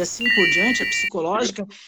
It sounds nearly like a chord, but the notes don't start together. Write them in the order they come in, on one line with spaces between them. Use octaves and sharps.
F7 B6 A#6 F#7 D7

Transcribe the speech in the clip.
assim por diante, a psicológica.